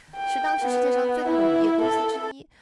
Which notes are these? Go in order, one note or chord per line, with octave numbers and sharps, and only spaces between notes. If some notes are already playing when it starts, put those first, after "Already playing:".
G5
B3
E4
A4